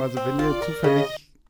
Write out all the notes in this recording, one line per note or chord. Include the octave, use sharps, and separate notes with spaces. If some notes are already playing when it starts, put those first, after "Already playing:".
Already playing: C5
C4
F4 D5
A#4
C#3 D#5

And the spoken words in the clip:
Also wenn ihr zufällig